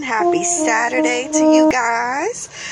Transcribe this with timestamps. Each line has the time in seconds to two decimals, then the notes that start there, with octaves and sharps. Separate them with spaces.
0.20 F4
0.57 D#4
0.95 D#4
1.32 D#4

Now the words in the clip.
Happy Saturday to you guys.